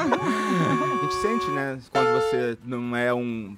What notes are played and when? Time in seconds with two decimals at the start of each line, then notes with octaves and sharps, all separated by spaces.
0.05 F#4 C#5 D6
1.95 A4 F5